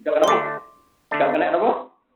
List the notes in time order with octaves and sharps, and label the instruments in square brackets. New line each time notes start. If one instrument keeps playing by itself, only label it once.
[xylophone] C6
[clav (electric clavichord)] D3 A3 D4 [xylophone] D6
[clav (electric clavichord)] D3 A3 D4